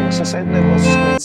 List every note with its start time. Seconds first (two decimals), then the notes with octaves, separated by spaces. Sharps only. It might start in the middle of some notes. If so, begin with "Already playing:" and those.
Already playing: G#2 F3 G#3 C4
0.42 F2 D3 F3 A3
0.83 C4 C5